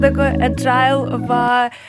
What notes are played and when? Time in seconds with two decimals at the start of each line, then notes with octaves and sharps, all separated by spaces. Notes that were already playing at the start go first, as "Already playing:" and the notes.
Already playing: D#2 D#3 G#3 C4 D#4 C#5
0.57 A#2 F3 C4 D#4
1.18 F#5
1.27 D#3 G#3 C#4 F4 F5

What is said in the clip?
такое agile в,